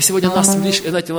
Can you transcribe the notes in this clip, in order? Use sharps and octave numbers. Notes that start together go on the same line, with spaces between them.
F#3
G3
G3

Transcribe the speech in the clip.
сегодня нас знаете,